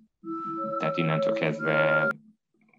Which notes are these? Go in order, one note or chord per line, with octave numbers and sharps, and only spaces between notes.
E4 E6
C#5
C#5
E4
C#5 F6
G4